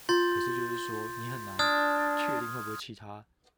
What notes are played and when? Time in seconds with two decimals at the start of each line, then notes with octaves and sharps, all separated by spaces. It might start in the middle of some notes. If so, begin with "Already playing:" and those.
0.09 F4 C6 G6 A6
1.59 D4 D#6 F6 G#6